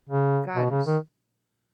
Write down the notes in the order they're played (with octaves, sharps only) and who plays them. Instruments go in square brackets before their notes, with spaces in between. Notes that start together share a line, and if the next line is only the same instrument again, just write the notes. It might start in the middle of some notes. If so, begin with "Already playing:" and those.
[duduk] C#3
B2
C#3
D#3